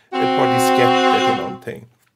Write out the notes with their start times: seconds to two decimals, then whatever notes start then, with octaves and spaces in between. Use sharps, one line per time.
0.13 C4 F#4